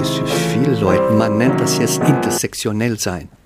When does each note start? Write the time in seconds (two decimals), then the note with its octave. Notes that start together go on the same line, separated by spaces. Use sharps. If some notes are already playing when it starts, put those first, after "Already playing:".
Already playing: C3 D#3 G#3 C4 E4
0.30 C#3 E3 A3 C#4 F4
0.87 G3 C4 E4 G4 C5
1.44 C3 D#3 F#3 A#3 C#4
2.01 A#2 F3 G#3 B3